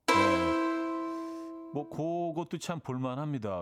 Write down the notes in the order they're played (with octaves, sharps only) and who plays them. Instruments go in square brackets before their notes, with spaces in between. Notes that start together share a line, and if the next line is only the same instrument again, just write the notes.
[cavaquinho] E4 C5